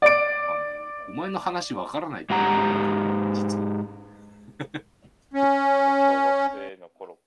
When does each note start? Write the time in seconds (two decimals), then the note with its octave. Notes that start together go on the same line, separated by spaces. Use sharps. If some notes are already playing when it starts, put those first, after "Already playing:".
0.02 D5 D7
2.30 G#2 G4 F#5 A#5
5.34 C#4